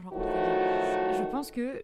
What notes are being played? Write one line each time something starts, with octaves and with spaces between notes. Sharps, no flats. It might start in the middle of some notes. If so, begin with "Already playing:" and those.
D#3 F3 F#3 A3 E4 F#4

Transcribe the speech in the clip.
je rencontrais quelqu'un, je pense que